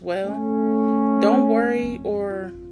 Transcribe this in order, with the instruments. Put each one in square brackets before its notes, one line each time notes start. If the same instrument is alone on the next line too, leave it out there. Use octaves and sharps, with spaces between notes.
[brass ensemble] A3 C#4